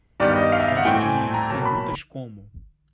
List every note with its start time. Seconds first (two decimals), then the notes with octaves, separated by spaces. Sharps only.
0.20 G2 D#3 G3 B3 D5
0.36 D#5
0.52 F5
0.60 E5
0.68 F5
0.77 F#5
0.85 A2 E3 A3 C4 G5
1.00 G#5
1.17 A5
1.34 A#5
1.50 B2 F#3 A#3 A5
1.65 B5